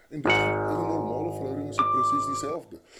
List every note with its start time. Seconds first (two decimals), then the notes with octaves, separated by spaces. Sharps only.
0.25 G#1 G#2 F#5
1.79 D6